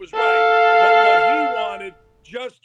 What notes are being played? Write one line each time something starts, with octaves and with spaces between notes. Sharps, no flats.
A4 F5